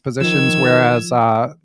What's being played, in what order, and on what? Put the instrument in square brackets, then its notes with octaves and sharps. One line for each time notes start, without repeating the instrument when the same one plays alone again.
[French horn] D#3 [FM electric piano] F3 [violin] E6 G#6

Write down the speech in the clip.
positions whereas uh,